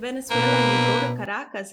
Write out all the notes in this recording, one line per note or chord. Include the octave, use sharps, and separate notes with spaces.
B2 A#3 C4 D4 B4